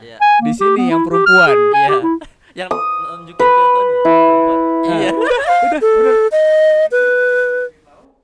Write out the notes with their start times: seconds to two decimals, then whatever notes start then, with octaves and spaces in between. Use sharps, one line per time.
0.21 G#5
0.41 A#3
0.61 G4
0.77 B3
0.91 E4
1.11 G4
1.26 F6
1.48 G#4
1.74 G#5
1.89 G4
2.02 E4
2.71 D#6
3.39 B4
4.05 E4
5.47 F5
5.81 A4
6.32 D#5
6.92 B4